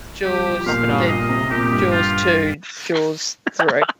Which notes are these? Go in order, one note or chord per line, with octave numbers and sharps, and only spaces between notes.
G3 G4
F3
A#2 F5
G2
A#2 D#5
C3
A#2 G4
G2
F4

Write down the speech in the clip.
Jaws. Crocodile. Jaws two, Jaws three,